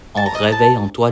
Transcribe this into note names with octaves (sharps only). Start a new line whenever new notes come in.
A5
A#5
D#5
A#5
A5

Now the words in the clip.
en réveille en toi